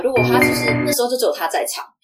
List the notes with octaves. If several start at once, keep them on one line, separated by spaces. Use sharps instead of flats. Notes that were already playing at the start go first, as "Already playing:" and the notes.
B2 D7
D4
C7
D4
B2 C7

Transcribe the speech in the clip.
如果他就是那时候就只有他在场，